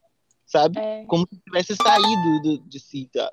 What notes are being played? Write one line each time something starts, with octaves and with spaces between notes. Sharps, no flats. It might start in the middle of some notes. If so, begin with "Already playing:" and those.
D6
G#5
D#6
A5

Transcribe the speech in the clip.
Sabe? É, Como se tivesse saído do- de si, tá?